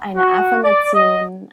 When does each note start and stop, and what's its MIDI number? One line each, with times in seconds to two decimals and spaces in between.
0.16 0.58 66
0.63 0.92 74
0.93 1.23 75